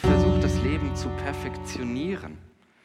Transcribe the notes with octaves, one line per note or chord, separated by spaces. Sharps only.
C2 F2 F#3 D4